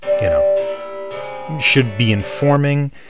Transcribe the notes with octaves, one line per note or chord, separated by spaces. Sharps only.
D3 G3 C4
A#2 G3 B3 E4
C#3 F3 G#3 C4
F#3 A3 D4
C3 F3 A3 D4